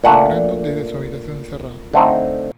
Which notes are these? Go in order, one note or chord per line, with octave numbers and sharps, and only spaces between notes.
A#2 A3 D4 F#5
D3 A3 C4 D#4